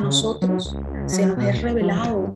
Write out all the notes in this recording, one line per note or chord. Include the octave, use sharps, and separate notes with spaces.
C#3
D2
F#3
C#2
C#2
F#3
B2
D2
F3
A#1
G2